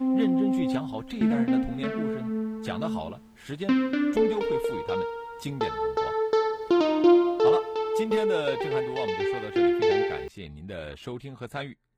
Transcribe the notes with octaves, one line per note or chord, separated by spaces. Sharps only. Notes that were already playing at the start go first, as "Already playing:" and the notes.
Already playing: C4
A3
A#3
C4
A3
C4
D4
A4
A#4
A#4
A#4
A4
A4
A4
F4
D#4
F4
A4
A4
A4
A#4
G4
A4
A4
A4
G4
F4
A4
G4